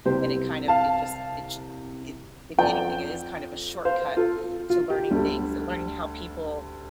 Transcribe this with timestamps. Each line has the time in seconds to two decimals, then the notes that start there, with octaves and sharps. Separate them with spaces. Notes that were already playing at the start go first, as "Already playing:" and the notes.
0.05 C2 C3 G3 G4 C5
0.68 F5 A5
2.58 F2 F3 D5 G5
3.85 C5 F5
4.17 F4 A4
4.70 F4
4.90 G4
5.11 D2 D3 G3